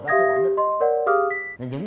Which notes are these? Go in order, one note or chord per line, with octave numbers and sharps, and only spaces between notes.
G4 E5 F5 D#6 G#6 A#6
G4
D#5 C6
A#4 C#5 D5 F#5
G4 G#4 F5 D6 D#6 F6
B6